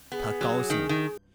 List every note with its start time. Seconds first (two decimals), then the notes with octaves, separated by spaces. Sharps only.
0.12 B3 G#4
0.41 F#3
0.70 D#3
0.89 D#3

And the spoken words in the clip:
他高兴了，